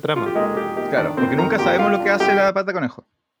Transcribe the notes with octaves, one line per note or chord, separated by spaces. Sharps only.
F3 F4
G4
G#3 A#3 D#4 G#4
F3 G4
A#3 D#4 G4
D#3 D4 D5
A#3 C4 F4 C5
D#3 A#4 A#5
A#3 F4 G4 G5
G3 F4 F5
D4 F4
G3 G4 G5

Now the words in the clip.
trama. Claro, porque nunca sabemos lo que hace la pata conejo.